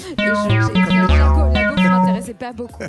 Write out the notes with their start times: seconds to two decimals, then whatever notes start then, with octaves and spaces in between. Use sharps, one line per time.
0.18 G#3
0.50 A2
0.75 F#3
0.90 F#3
1.09 D2
1.55 G#3
1.77 F#3